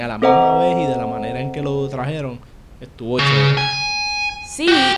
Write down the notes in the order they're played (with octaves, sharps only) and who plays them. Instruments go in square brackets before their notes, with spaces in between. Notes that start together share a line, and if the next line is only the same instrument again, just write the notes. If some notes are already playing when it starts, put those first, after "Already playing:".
[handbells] C4 A4 C5 D#5 F#5 A#5
[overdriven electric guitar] C#3
G#5
F#4 G5